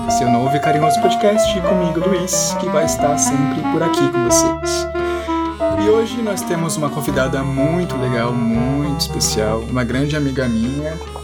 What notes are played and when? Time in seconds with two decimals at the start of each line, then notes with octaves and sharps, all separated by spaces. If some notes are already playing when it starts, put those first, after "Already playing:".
Already playing: A#3
0.08 F5
0.26 F5
0.46 F5
0.63 F5
0.82 F5
0.96 A3
1.02 A#3 F5
1.25 A3
1.35 E5
1.46 G#3
1.59 F3
1.64 D5
1.68 F#3 D#5
2.01 F3 C#5
2.33 E3 D5
2.49 F#3
2.55 D5
2.66 G3
2.77 B3 E5
2.99 C4 F5
3.25 B3
3.31 C4
3.63 C#4
3.81 E4
3.97 F4
4.13 F4
4.29 E4 E5
4.63 F4
4.94 F4
5.28 E4
5.60 D#4 E5
5.77 D#4
5.93 C#4
6.10 C4
6.25 A#3
6.33 B3
6.40 A#3
6.55 G3
6.67 G#3
6.79 A3
6.91 A#3
7.07 G3
7.24 E3
7.40 F3
7.57 C3 E5
7.89 C3
7.98 B2
8.07 C3
8.22 C#3
8.55 D3
8.84 F3
8.88 E3
9.08 D#3
9.25 E3
9.30 D#3
9.46 D#3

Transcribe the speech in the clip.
seu novo e carinhoso podcast comigo, Luiz, que vai estar sempre por aqui com vocês. E hoje nós temos uma convidada muito legal, muito especial, uma grande amiga minha,